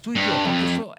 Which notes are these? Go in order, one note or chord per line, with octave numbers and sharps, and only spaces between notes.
G2
F2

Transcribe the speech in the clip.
tú y yo, porque esto,